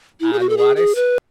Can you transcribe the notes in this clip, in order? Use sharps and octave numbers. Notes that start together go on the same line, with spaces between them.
E4
G#4
F#4
A4
G#4
G#4
B4